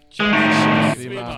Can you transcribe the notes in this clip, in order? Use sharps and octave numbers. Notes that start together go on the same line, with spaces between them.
G#3
A2 D#3